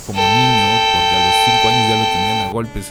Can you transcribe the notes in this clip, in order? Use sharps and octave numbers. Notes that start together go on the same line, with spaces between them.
A4 G5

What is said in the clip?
como niño, porque a los cinco años ya lo tenían a golpes,